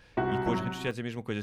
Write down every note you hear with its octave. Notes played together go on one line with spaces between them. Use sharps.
C2 F#4
C3 F#3